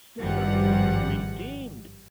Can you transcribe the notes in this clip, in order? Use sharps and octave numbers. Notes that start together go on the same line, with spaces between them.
G#1 G2 F3 G3 F#5